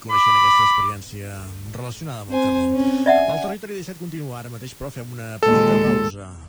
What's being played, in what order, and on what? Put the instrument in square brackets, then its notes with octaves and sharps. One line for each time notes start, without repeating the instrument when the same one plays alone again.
[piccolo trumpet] B5 [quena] D6
[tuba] C4 [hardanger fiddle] C5 G#5
[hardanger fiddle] C#4
[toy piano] D5 E5 F#5 [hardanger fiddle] G#5
[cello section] D#2 A#2 G#3 [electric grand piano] A4